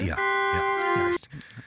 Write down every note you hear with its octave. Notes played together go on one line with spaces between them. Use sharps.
G4 C6 F#6 B6
F4